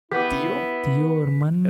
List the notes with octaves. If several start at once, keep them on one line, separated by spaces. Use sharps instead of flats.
B3 E4 G4 B6